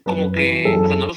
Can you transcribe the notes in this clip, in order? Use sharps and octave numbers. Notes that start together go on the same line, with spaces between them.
F#2 B4
E3
F#2 A4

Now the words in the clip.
como que, o sea, no los